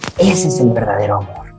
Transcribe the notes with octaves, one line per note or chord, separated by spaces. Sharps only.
F#3